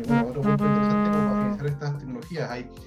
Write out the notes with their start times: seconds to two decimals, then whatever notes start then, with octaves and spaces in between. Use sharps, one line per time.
0.08 A#3
0.43 G#3
0.59 G#3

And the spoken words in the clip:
Y bueno, otro punto interesante como para finalizar estas tecnologías, hay